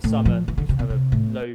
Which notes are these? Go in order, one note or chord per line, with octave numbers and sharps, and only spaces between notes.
A2
F3
E3
D3
C3
B2
C3
A2